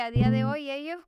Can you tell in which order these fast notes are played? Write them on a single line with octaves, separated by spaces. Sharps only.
B2 G#3 A3